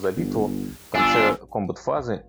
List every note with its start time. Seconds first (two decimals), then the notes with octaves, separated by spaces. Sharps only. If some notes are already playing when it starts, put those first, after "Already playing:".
0.17 G1
0.95 G1 F2 D4 F4 G#5 E6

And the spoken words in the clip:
за битву в конце комбат-фазы